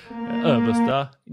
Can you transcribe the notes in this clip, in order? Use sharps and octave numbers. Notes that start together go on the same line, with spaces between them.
A#3